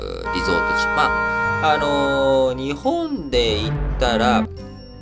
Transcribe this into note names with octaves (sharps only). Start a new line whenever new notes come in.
G#3 A#4
G#1
E2
D3
G1
G1
A3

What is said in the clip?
リゾート地。まあ、あのー日本で言ったら、